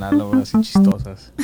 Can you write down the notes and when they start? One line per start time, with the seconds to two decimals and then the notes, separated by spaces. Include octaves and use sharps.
0.12 D4
0.33 C4
0.54 A3
0.75 G3